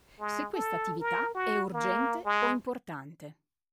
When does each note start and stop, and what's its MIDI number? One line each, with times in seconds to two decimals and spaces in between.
0.20 0.48 56
0.55 1.00 69
1.00 1.32 70
1.34 1.63 66
1.74 2.18 58
2.25 2.51 56